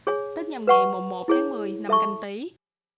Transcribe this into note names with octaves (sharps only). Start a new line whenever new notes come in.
G#4 C#5 G#5
B4 F#5 C#6
E4 G#4 C#5
A4 E5 A5 C#6